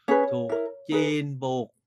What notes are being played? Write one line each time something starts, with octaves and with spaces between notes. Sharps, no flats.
C#4 G#4 B4 C#5
E4 A#4
D#4 G#4 B4